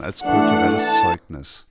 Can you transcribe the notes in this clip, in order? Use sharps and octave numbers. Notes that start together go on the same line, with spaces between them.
E3 A3 D4 F#5
A5